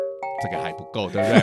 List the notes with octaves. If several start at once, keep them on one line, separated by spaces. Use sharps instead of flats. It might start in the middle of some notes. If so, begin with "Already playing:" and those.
Already playing: G4 A#4 C#5
G5 A#5
F5 G#5
E4 G4 A#4 C#5 F5 G#5
G4 A#4 C#5 E5 G5